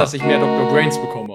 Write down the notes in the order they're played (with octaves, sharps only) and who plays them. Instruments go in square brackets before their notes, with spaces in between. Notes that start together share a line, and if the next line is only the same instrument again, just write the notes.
[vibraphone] A3 C#4 D#5 [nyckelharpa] F#4 A#4